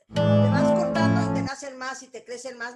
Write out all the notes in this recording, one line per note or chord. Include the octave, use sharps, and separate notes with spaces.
A2 E3 G#3 D4
E3 A3 C4
A2 F3 A3 C#4 E4